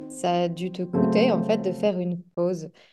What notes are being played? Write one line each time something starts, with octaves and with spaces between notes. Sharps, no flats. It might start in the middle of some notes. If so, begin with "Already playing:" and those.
Already playing: D#3 C4
C#3 F#3 A3 C4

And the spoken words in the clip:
a dû te coûter, en fait, de faire une pause.